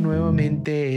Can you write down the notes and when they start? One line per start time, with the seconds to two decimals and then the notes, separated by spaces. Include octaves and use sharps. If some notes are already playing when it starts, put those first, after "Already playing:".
Already playing: G#3
0.12 F2
0.32 C3
0.40 D#3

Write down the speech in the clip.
nuevamente